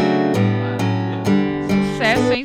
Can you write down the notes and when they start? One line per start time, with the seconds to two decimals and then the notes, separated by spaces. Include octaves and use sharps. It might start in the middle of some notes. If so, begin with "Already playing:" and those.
Already playing: C#3 F#3 A3 D4 F#4
0.34 A2 G3 B3
0.79 A2 F#3 C#4
1.25 E2 D3 G3
1.69 D2 D3 G3
2.15 A2 E3 B3 D4 A4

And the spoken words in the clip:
Valeu, Dedê. Sucesso, hein?